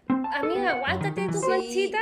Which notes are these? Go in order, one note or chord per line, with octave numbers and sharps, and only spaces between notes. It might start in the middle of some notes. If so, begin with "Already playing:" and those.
C4
A5
A4
B3
F#5
F#2
D#3
F#3
E3
C5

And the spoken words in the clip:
amiga, aguántate tus manchitas.